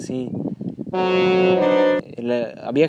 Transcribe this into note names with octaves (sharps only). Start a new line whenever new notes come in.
F2 F#3
F#3 D4 D#4 B4 C5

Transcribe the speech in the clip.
sí había